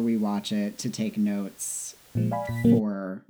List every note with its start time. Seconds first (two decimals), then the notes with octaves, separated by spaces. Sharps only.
2.15 A#2 F3 G#3
2.31 D5 F5 G#5 B5
2.47 A#2 B6
2.64 A#2 D3 F#3 A#3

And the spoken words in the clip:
we watch it to take notes for